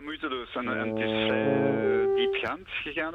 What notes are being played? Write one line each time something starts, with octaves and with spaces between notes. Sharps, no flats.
A2
C#3
G4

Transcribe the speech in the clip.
moeiteloos. En, en het is vrij uh, diepgaand gegaan